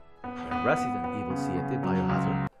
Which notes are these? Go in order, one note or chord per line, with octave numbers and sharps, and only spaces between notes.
B3
B3
B3
B3
C#3
C#3
F#3
C#2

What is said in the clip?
el Resident Evil 7 Biohazard,